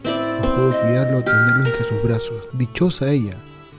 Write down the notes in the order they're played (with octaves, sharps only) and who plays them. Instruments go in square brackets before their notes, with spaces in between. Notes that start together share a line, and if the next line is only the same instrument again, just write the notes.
[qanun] C4 E4 D5
C4
[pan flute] D#5
[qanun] G4 [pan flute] F6
[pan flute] A#4 [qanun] A#5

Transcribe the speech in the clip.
pues pudo criarlo, tenerlo entre sus brazos. Dichosa ella,